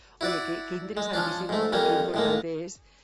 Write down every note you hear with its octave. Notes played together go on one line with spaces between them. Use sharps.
E4 F#4 D5
G#3
F3 C#4 D4
G#2 A3
F2 G3 A#3 C#4
A2 G#3 A#3